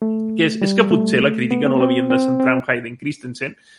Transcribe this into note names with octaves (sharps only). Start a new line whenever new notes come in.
A3
G3
A3
B3
C4
C4
C4
C4